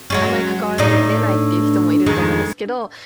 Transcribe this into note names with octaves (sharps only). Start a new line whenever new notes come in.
F#3 G#3 C#4
A2 D4 D#4
F2 D#3 G#3